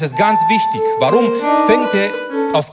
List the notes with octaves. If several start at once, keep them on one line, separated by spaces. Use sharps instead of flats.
A5
A4
A#3 C5
D4 D#4
B4
C#4 A4